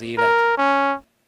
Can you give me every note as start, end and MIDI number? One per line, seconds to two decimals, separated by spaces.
0.18 0.55 70
0.58 0.95 61